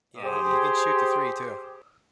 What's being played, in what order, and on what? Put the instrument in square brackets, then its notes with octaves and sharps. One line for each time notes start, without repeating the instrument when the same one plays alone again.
[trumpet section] G4 G#4 C5